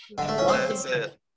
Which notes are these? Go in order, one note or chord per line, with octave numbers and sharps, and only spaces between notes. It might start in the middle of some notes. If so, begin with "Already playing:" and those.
D3
A3
C#4
C4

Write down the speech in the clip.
Uh, one That's thing it